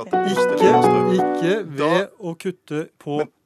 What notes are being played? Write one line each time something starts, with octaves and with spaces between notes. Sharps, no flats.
F#3 F#4 F#5
B3
B4 B5
D4
A4 A5
B2
F#5
F#3 G#4 G#5
B3
D4 F#4 F#5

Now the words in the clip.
Ikke, ikke ved Da- å kutte på